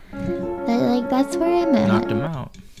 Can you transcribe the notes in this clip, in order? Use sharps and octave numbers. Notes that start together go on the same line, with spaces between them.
C#4
F4
A4
C#4
C#4
A4
C#4
C#4
F4
A4
C#4
A4
F4
C#4